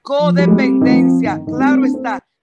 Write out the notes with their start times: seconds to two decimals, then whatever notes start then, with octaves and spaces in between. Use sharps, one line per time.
0.20 F3
0.38 G3
0.47 G#3
0.55 G3 C4
0.81 D#3
0.89 F3
1.25 D#3
1.47 D#3
1.58 G3 C4
1.70 A#3
1.81 D4
1.94 C4